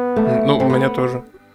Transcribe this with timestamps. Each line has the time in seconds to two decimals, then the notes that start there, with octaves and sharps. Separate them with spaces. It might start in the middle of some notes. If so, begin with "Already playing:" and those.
Already playing: B3
0.16 A3
0.60 C4
0.70 B3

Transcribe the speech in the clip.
Ну, меня тоже.